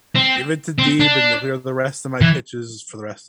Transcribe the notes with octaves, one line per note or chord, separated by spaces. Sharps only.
C4
C4
D4
E3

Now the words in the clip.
Give it to Deeb, and you'll hear the rest of my pitches for the rest